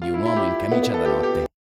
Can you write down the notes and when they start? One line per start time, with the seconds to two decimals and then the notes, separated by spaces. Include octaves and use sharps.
0.02 F4
0.14 E4
0.25 E4
0.36 G4
0.71 B3
0.83 B3
0.94 A4
1.05 G4
1.23 G4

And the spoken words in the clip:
di un uomo in camicia da notte.